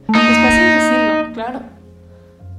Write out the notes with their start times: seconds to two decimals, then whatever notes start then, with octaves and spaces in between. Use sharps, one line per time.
0.09 A3
0.15 A#3 D#4